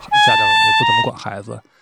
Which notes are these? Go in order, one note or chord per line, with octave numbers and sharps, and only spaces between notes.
G#5
A5
A#5